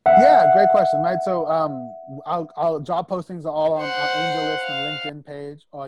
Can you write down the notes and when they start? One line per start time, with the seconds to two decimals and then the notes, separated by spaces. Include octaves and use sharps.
0.06 E5 F#5
3.79 C5 F#5
4.62 F5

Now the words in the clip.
Yeah, great question, right? So, um, our, our job postings are all on our AngelList and LinkedIn page, or